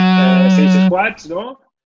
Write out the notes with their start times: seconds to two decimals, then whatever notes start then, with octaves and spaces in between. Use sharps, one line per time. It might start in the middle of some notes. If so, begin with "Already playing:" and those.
Already playing: F#3